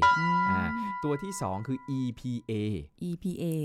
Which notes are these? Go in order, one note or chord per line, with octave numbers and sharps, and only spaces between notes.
B5 F6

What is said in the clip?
อืมอ่า ตัวที่ 2 คือ EPA EPA